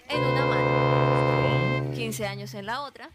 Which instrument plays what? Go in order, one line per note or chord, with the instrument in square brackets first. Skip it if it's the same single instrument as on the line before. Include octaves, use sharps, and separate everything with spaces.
[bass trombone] D2 [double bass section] C3 [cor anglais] B4 [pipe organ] C5